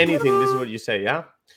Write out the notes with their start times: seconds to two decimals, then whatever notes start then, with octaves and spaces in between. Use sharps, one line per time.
0.06 D#4
0.13 D5
0.19 A#4
0.25 G4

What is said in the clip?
anything. This is what you say, yeah?